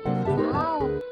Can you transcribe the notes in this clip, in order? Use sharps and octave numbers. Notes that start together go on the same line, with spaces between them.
C3 F#3 A#3 D4 C5 F#5
C#3 B3 G4 E5 A5
D#4 G4 A#4 C5
E2 B2 B3 A5
C#5
D2 G#4 A#4 B4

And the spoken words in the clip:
哇哦！